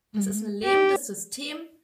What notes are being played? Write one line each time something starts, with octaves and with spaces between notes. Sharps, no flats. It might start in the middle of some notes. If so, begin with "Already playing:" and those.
G4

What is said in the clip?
Das mhm. ist ein lebendes System.